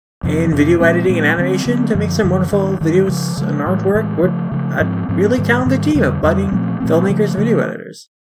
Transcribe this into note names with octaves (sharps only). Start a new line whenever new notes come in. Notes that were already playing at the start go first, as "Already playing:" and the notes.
F2 C3 F3
F2 C3 F3
A#2 F3 G#3 C4
A#2 F3 G#3 C4
D3 F#3 A3 C4
D3 F#3 A3 C4
F#2 D3 F3
F#2 D3 F3
G2 D#3 G3
G2 D#3 G3
C#3 F3 G#3
C#3 F3 G#3
A2 E3 G#3
A2 E3 G#3
C#3 F3 A3
C#3 F3 A3
G#2 F3 G#3 C4
G#2 F3 G#3 C4
G#2 D#3 G3
G#2 D#3 G3
F2 D3 G3
F2 D3 G3
A#2 F3 A3 C4
A#2 F3 A3 C4
C#3 F3 A3
C#3 F3 A3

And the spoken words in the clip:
in video editing and animation to make some wonderful videos and artwork with a really talented team of budding filmmakers and video editors.